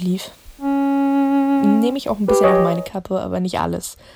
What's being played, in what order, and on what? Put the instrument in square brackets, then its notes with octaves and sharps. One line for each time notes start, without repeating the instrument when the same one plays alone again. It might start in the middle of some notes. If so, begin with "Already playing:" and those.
[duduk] C#4
[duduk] G4 [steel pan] B4
[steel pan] C#5 D#5 G#5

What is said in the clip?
lief. Nehme ich auch ein bisschen auf meine Kappe, aber nicht alles.